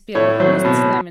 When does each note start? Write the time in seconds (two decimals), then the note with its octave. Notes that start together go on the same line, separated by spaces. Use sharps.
0.15 A2 C#5
0.40 F#3 C5
0.65 B2